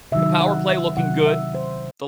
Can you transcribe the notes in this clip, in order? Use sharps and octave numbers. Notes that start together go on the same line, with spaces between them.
C3 D#3 F#3 E5
F#5
E5
C3 D#3 F#3 F#5
E5
C5